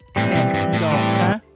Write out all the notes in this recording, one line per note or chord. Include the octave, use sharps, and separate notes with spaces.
A2 E3 G3 C4
B2
G2
A2
E3 G3 C4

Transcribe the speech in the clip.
แบบอีดอกคะ